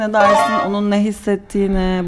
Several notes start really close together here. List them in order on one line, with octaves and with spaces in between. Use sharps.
D5 C#6 D#5 A5 F5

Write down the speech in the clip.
edersin? Onun ne hissettiğine,